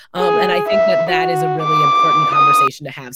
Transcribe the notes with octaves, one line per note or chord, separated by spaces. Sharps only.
G#4
E5
F#4
D6
D#6